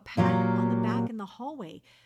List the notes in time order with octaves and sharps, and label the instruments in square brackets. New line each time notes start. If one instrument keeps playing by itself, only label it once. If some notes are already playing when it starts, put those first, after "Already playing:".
[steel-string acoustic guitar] A#2 F#3 A#3 G4